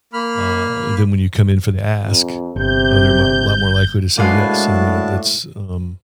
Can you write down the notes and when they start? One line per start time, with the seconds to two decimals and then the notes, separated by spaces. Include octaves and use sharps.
0.13 A#3 B5 F6
2.02 F2
2.56 G1 C3 G6
4.17 A2 G#3 A#3 D4 F#4 B4 F5 A5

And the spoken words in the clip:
uh, then when you come in for the ask, uh, they're a lot more likely to say yes. And you know that's um,